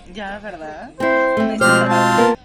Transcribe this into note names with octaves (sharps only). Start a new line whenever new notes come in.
C4 E4 C5
A3 C4
B2 F3 G#3 C4 G4 C5 F6
F4 A5
A#3 B3 A#4